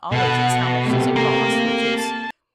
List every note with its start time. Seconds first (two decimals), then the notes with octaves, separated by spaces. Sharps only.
0.12 B2 A4 F#5
0.84 C3 A3 G4
1.16 A#3 A#4
1.93 A5